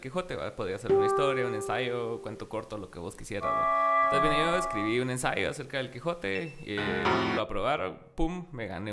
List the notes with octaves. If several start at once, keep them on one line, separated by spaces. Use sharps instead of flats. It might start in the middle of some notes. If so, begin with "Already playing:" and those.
G4
C#4 E5 C#6 D6
E7
C#2 G#3 F#6
F2 A2 C3 A3 F#4 A#5